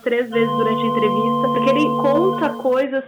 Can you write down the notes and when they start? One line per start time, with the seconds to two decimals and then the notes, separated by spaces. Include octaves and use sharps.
0.32 D3 A#3 B4 C6